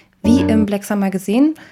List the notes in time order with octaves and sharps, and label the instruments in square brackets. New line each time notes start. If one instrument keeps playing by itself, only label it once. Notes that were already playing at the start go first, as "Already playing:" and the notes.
[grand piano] F#2 D4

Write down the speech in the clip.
wie im Black Summer gesehen,